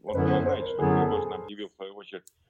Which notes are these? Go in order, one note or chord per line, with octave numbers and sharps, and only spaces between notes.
C5
F#2 D3 F#3 B3 E4 B4
C5
C5
A#4
F#2 D3 F#3 B3 E4 G#4
A4
G#4